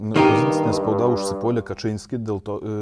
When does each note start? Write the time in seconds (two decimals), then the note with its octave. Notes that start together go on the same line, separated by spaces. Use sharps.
0.15 G2 D#3 A#3 D#4 G4